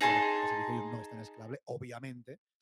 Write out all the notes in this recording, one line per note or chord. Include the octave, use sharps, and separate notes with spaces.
D#4 G#4 A5 C6